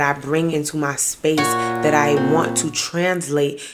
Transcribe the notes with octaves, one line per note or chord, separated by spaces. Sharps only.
A#2 F#4 C#5
C4